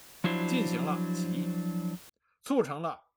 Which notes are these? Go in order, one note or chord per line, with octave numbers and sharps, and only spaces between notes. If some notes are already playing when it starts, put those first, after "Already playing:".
F3 F#3 D4 E4 C5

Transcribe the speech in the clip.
进行了起义，促成了。